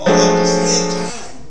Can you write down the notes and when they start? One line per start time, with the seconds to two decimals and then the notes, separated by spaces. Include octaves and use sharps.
0.06 F3 F#3 G#3 A3 D4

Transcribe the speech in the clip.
all at the same time.